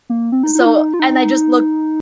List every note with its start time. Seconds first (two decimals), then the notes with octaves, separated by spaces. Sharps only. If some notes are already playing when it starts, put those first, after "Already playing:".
0.10 A#3
0.32 C4
0.43 D#4
0.55 D#4
0.60 F4
0.65 D#4
0.77 D#4
0.94 F4
0.99 D#4